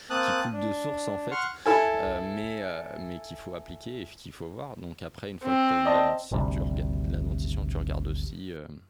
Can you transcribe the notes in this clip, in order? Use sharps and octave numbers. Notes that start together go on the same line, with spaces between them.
A#3 C4 A5 D#6 F#6
D4
F#5 C6 C#6 F6
E4 A4 G#5
C4
D5 D#5 A5
G#1 D2 C3 G3